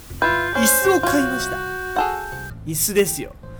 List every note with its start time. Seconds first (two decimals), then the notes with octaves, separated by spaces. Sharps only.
0.22 E4 F4 B4 G6
0.55 C#4 C5
1.03 F4 F#4 C#5
1.96 G#4 A4 F#5